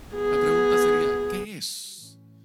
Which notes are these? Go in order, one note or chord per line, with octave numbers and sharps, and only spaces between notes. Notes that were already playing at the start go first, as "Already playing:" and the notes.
B3 G#4